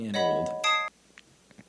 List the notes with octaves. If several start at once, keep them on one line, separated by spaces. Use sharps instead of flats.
C#5 D#5 F#5 B5 B6
A5 D#6 G#6 C7 D7 E7